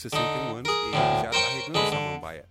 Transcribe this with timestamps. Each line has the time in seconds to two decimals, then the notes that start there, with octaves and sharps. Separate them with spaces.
0.13 D3 D#4
0.65 G#4 A#4
0.93 D2 A2 D3
1.32 A#4 C5 C#5 G5 C#6
1.75 D3 G#3 B4
1.92 D3